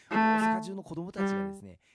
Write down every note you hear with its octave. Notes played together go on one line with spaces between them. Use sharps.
A3
G3